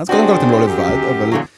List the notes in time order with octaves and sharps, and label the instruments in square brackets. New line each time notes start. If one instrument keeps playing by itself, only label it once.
[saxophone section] C4 D4 [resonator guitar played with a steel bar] F#4 G#4
[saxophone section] F#2 G4
[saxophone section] E2 [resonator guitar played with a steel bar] A#2 D3 F#3